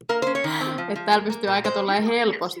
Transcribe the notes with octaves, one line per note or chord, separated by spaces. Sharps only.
A#3 A#4
C5
C#4
C#5
D#3
C4
F3
F3
A#3
A#3
A#2
G#3 C5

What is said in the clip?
että täällä pystyy aika tollain helposti.